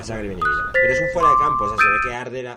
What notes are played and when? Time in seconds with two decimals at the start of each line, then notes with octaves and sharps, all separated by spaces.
0.42 D#6 F#6
0.74 C5 A6 B6
1.20 C6 D6
1.78 D#6 E6 G6 A6 D7 D#7